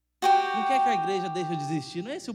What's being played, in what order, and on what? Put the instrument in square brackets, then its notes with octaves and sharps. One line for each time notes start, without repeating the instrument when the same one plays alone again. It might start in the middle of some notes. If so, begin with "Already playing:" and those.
[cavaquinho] F#4 G4 G5